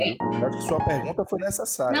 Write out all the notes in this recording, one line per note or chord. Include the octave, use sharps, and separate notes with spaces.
B1 A#2 G#3 A#5
G#5